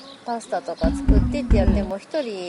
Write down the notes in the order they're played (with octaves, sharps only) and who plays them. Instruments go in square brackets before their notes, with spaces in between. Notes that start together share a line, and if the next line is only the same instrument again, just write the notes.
[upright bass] C#4
C#4
B3
A#3
G#3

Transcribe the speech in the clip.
パスタとか作ってってやっても1人